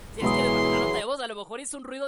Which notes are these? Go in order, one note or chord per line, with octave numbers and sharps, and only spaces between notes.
B2 E3 F#3 G#3 B3 E4 G#4 C6